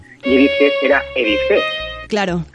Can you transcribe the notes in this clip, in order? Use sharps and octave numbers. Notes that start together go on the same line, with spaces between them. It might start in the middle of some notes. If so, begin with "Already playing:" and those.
C#5
C5
D#5